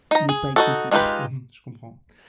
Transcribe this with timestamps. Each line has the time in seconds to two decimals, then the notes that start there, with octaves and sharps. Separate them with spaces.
0.11 D#4 A#5
0.29 G#4
0.56 D#4 F#4 A4
0.91 G#3 D#4 F4 G4 B4